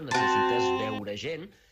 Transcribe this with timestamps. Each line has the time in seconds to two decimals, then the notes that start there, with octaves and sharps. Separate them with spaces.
0.11 C4 F#4 C5 A5